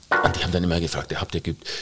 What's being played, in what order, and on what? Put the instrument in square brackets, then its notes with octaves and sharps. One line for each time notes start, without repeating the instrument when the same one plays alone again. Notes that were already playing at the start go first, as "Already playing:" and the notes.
[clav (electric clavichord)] D3 G3 F4 F#4 A#4 B4